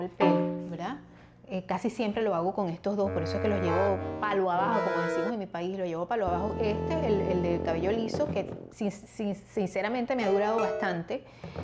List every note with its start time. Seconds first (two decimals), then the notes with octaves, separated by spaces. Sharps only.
0.21 F3 D4 F#4 C5 A5
3.04 F#2
3.66 C#4 A4 C5
3.95 D#2 D#3
4.54 G#2 C3 E3 F3
4.71 E4 A#4 B4
6.27 F1 E2 E3 A4
10.19 G#3 G4 A4
10.58 F#4 A4 D#5 E5